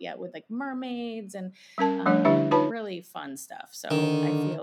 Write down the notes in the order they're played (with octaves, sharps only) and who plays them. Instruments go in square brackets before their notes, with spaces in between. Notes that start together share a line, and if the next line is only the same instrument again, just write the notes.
[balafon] G3 C#4 A#4 A5
F3 G3 A3 D4 C#5
D3 G3 D4 E4 G4 E5
D#4 F4 B4 C#5 A5 B5
[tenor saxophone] D3 [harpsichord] D#3